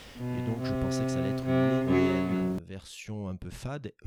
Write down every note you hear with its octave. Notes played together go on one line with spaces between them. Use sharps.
B2
C3
C3
F#2 F#3